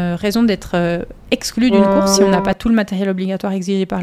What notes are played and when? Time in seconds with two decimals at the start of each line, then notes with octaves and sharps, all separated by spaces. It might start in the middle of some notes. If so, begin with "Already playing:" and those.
1.71 G3
2.19 G3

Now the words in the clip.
raison d'être exclu d'une course si on n'a pas tout le matériel obligatoire exigé par